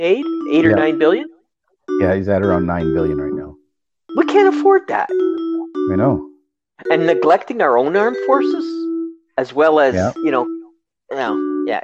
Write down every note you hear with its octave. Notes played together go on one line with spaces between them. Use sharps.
E4
D4
E4
E4
D4 F#4
E4 G4
E4 G4
D4 F#4
E4
D4
D4
F#4
E4
E4
D4 F#4
F#4 A#4
G4 B4
G4 B4
D4 F#4
E4
E4
D4 F#4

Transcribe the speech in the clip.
aid, eight or Yeah. nine billion. Yeah, he's at around nine billion right now. We can't afford that. I know. and neglecting our own armed forces as well as Yeah. you know you know yeah